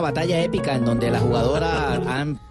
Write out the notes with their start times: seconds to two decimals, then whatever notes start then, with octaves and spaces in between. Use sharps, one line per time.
0.08 C3 A#4
0.25 E3
0.33 B4
0.41 A3
0.58 C3 C#5
0.74 A3
0.82 C#5
0.90 C4
0.99 G4
1.06 F3 G#4
1.19 C#3 A4
1.30 A#4
1.39 C#2
1.55 C#2 A4
1.72 C#3
1.80 G#4
1.88 F3
1.95 F#4